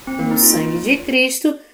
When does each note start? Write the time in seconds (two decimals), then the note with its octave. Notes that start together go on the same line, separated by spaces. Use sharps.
0.07 C4
0.19 A#3
0.31 D#4
0.43 F4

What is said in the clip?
e no sangue de Cristo